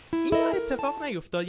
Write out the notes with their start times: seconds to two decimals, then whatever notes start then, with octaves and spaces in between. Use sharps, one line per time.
0.13 E4
0.32 E4 A4 D#5
0.53 A#4
0.79 A5